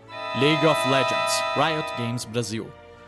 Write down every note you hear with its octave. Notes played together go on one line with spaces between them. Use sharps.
D#5 E5 G5 A5 B5 E6